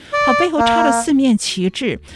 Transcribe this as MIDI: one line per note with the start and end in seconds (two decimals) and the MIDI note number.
0.13 0.43 74
0.58 1.00 58